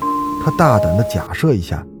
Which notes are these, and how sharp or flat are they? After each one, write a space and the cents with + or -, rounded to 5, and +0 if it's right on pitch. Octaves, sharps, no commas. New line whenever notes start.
D4 +0 A#4 +0 C6 -5
D#5 +0 G#5 +15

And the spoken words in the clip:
他大胆的假设一下，